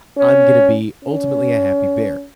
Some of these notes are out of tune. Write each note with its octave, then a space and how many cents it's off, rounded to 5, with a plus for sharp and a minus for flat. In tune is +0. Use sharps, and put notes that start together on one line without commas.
C#4 +10
C#4 +30